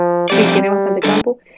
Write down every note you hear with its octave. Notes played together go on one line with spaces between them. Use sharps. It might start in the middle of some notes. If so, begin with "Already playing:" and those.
Already playing: F3
F3 G3 A3 C4 G4 D5
D3 G3 D4 A4